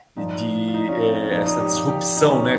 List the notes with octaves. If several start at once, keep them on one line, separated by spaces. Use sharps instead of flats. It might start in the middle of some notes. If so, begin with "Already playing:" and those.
A#2 F3 D#4
F4
D#4
C#4
C4
C#4
A#2 F3 D#4
D#4
G4
G4
D#4
C#4